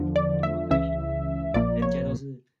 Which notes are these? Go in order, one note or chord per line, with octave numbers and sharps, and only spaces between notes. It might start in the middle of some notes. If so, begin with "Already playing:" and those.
Already playing: E2 D3 F3
D5
E5
C#2 C#3 E3 E5
A#1 A#2 F3 A#3 D5
C#5